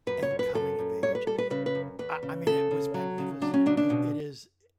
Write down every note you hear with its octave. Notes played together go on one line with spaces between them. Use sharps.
F#2 B4
C#5
F#2
B4
F#2 A4
F#2
G3 C#5
B4
G3 A4
B4
C#3 B4
B4
F#2
E2 B4
C#3
C#3 A4
C#3
F#3
C#3
F#3 D4
C#4
C#3 D4
D4
B2